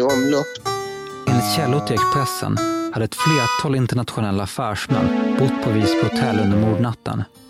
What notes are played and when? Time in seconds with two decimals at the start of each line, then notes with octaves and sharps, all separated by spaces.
0.10 B4
0.66 G4
1.27 G#2
1.97 F#4
2.57 E4
3.19 B4 D#6
4.89 A3 B3 C#4
5.80 E4 B4 D5 F5
6.11 A#3 F#5 G5
6.49 F2 C5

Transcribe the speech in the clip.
omlopp. Enligt källor till Expressen hade ett flertal internationella affärsmän bott på Visby hotell under mordnatten.